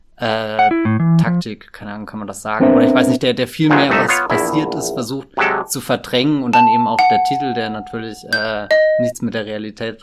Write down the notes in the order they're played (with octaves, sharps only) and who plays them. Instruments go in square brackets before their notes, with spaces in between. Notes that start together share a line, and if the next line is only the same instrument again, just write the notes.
[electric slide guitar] F#5
E4
A2
E3
F3
[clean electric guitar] B3 C4 D4 A#4 C5 E5
[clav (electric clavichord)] E2 A#2 F3 F#3 G#3
G1 C2 A3 D#4 E5
B3 F4 C#5 F5
A#1 E2 E4
C3 F#3 G#3 G4 A4
[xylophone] A5
F#5
G6
D#5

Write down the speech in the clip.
äh, Taktik, keine Ahnung, kann man das sagen? Oder ich weiß nicht, der, der viel mehr, was passiert ist, versucht zu verdrängen und dann eben auch der Titel, der natürlich äh, nichts mit der Realität